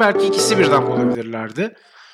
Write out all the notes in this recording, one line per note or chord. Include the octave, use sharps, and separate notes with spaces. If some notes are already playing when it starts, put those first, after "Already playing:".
Already playing: A3
D4 G4
B2 A4
A4
B2 G4
A3
B3